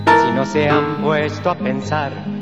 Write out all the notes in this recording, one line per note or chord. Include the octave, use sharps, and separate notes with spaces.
E3 A#4 A5
D3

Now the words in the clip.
si no se han puesto a pensar